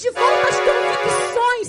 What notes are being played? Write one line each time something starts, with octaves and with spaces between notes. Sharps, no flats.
F#4 G#4 B4 C#5 D5 F5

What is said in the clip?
de volta as convicções,